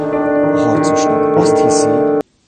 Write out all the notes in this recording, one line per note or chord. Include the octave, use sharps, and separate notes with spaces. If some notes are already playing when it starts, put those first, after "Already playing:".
Already playing: D#3 A3 D4
D4
D#3
D#3
A3
D#3
D4
A3